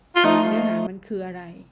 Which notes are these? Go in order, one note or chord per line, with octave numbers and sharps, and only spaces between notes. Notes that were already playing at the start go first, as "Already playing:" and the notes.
F4
F3 A3 D#4